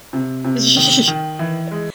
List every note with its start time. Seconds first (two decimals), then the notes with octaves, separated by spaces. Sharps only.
0.13 C3
0.44 C3
0.76 D#3
1.08 D#3
1.39 E3
1.71 G#3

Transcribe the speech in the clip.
Just